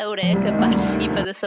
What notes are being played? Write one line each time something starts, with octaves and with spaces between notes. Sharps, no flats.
F3
C2 C3 G3
D#3 G#3
D2 D3 A#3
G3
D#2 D#3
F3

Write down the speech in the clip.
Eureka participa dessa